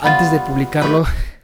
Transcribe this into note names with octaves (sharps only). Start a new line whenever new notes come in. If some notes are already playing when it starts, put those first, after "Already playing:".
G3 B3 F4
A3 G4 B4